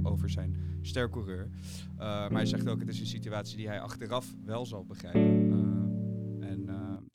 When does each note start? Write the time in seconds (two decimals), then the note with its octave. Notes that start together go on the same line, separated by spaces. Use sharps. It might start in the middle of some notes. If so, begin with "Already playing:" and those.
Already playing: F2 D3 F#3
2.30 A#2 F3 G#3 C4
5.15 A2 F#3 A3 D4